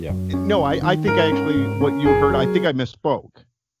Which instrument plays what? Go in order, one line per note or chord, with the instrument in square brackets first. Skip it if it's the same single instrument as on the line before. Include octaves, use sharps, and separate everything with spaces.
[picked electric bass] F#2
C#4
F#1
D#3
[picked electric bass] G#2 [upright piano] A#4
[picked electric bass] C#4
G#2
C#4
[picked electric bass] F#1 [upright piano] G#4
[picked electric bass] F#3